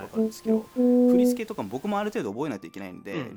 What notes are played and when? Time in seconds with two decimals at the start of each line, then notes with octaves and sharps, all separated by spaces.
0.16 A3
0.46 A3
0.77 B3